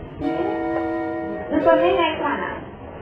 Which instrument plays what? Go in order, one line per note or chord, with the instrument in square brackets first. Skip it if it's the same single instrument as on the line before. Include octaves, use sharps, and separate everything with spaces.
[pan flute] E4 [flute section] A#4 D#5 F#5
[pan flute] C5 [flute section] D#5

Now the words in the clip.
de não estou nem aí.